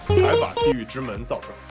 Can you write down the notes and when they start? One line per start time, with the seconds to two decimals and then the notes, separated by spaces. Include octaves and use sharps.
0.09 F#2 G#4
0.17 F#4
0.24 G#4
0.33 A#4
0.57 A#4